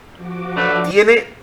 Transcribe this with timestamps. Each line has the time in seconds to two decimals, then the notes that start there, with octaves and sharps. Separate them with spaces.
0.16 F3 F#4 D6
0.57 F#3 A3 D4 B4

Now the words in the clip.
Tiene